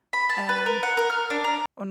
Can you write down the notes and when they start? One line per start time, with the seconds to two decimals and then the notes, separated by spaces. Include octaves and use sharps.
0.13 B5
0.29 A5
0.49 B4
0.66 A#4
0.83 F#5
0.97 A#4
1.10 F6
1.30 D4
1.44 A#5